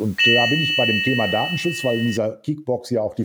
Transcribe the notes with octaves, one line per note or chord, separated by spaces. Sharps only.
A#6 E7 F#7